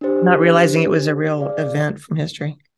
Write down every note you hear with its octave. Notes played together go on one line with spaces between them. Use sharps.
D4 G4 C5
G#4 D5 F5